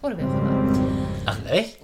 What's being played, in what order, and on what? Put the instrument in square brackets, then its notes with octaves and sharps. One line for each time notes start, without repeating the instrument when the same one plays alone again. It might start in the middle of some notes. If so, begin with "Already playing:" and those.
[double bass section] G#1 F2 C#3 G3 G#3 C4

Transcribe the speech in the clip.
Oder wie auch immer. Ach echt?